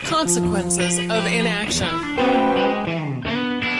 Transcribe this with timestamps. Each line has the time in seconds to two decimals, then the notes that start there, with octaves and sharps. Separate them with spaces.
0.25 F3
2.18 C#4 F#4 B4 C5 G5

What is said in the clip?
consequences of inaction.